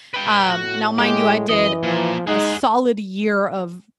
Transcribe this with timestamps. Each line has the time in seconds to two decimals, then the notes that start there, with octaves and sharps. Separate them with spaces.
0.14 B4 G5
0.49 A2 F#4
0.98 G#3 G4
1.49 F#2 E3 D#5
1.83 A#2 F3
2.27 G#3 D#4 G#4 F#5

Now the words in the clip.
Um, now, mind you, I did a solid year of